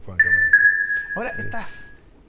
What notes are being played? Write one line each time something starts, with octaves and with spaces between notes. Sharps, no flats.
A6
G#6